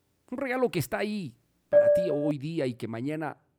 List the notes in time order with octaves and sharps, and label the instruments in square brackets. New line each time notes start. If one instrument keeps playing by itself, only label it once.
[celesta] D5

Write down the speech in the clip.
un regalo que está ahí para ti hoy día y que mañana